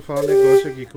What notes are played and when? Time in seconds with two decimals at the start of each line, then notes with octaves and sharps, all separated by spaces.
0.16 C#5
0.22 A4
0.27 G4